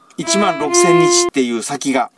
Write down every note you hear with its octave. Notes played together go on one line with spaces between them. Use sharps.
E4
F4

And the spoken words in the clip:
1万6千日っていう先が。